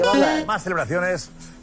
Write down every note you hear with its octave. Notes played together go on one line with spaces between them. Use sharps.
B4
C#4
D#4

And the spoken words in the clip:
¿qué va a hablar? Más celebraciones.